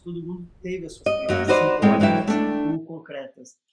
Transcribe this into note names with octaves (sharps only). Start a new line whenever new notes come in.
D#5
F#2 F#3 A#3
D#4 F#4 B4 C5 D5
A2 G#3 C4 C#5 G5
D3 E3 F#3 E5 G5
A3 D4